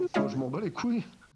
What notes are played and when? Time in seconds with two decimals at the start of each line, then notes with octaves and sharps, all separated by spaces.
0.14 G#3 E4 F4 C#5 D#5 F5